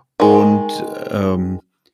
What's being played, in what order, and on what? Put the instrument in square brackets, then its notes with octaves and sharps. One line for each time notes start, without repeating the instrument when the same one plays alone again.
[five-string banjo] D#3 G#3